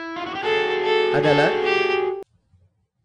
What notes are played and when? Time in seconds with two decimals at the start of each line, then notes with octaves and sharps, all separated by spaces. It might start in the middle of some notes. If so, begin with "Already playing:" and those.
Already playing: E4
0.16 F4
0.26 F#4
0.35 G4
0.43 F#4 G#4 A4
0.84 A4
1.23 F#4 G#4 A4
1.64 G4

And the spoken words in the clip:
adalah